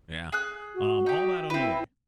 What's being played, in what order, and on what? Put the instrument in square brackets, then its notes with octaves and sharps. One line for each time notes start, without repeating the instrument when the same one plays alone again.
[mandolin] G#4 F#6
[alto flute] F#4
[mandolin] D#4 G4
[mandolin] C4 B4 [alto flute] E4